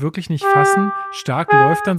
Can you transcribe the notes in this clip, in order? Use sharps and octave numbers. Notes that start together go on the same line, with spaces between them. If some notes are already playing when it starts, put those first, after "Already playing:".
G4
G#4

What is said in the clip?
wirklich nicht fassen. Stark läuft dann